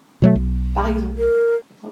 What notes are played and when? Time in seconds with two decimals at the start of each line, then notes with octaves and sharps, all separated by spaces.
0.22 B2 F#3 A3
0.36 B1
1.18 A#4